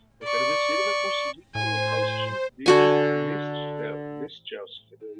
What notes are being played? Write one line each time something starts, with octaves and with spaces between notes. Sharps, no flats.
D5 C#6
A2 C5 G#5
D3 F#4 G#5